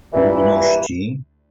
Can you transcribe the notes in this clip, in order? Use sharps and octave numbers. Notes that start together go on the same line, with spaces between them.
G2 A#2 E3